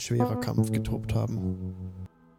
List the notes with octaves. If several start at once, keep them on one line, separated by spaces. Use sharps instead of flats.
B3
A2
F#2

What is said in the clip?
schwerer Kampf getobt haben.